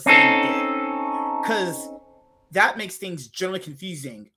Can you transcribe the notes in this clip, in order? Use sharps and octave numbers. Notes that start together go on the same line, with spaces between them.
C4 C#4 D#4 A4